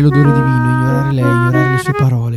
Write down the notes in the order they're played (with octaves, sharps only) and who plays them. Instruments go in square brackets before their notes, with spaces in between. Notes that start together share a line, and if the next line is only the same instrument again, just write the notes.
[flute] F#4
[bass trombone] A#3 [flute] D#4
[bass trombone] B3
[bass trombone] C#4 [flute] F4
[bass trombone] D#4 [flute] F#4
[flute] F#4
G#4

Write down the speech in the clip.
l'odore di vino, ignorare lei, ignorare le sue parole,